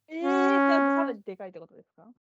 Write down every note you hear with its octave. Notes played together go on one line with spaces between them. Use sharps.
C#4